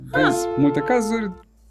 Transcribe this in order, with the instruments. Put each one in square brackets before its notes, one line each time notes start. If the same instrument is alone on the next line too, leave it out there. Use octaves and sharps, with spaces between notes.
[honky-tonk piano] F4 [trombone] A4